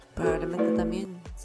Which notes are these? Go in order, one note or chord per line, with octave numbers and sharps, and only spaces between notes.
B3 F#4 A4 C5
A3 E4 B4 D5